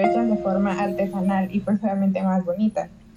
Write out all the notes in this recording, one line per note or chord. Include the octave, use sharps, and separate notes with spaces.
F4 D#5 F5